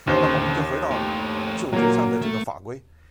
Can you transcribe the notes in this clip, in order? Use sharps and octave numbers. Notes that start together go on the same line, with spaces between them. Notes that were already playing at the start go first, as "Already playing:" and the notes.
D#2 D3 C#4 C5
A3 G4
A#2 F#3 A#3
A3